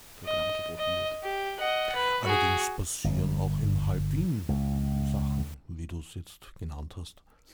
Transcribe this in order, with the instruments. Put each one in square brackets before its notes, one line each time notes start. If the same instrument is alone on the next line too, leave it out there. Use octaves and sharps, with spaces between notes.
[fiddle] D#5
D#5
G4
D#5 F#5
B4
F#4 G#4
[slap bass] G1
C#2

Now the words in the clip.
Programm geboten wird. Allerdings passieren auch in Halb Wien Sachen, wie du es jetzt genannt hast.